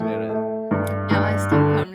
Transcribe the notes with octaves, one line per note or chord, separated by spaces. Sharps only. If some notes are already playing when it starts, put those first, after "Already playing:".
Already playing: A2 A3
A3
G2
G2
D3